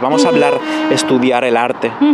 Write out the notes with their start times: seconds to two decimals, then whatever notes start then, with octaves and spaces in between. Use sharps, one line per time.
0.12 B4
0.63 D#4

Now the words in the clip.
Vamos a hablar, estudiar el arte